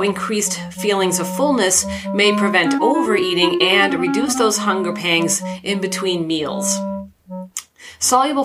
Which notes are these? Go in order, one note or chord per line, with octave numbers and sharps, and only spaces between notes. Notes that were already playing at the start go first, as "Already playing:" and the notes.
Already playing: F#3
F#3
F3
F#3
G3
F#3
G3
G3
G#3
C#4
D#4
E4
F#4
E4
F4
F#4
F#4
D4
C#4
C4
C#4
B3
C4
G#3
G3
F#3
F#3
G3
F#3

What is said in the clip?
increased feelings of fullness may prevent overeating and reduce those hunger pangs in between meals. Soluble